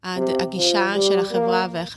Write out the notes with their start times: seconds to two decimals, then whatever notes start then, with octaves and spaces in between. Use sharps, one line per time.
0.16 C3
0.56 F3
0.94 G3
1.32 A#3